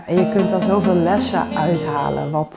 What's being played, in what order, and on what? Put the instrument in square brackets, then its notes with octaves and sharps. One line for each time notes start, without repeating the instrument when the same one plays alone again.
[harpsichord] D#3 [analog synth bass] A3
[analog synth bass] A3 [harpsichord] D#4
[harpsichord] F2 [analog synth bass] A3
[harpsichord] F2 [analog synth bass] A3
[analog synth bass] A#3
[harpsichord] F2
[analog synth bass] C4
[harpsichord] F2
[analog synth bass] A#3
[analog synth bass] G3 [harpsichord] D4
[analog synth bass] D#3
[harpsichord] A#2
[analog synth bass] D3
[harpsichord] A#2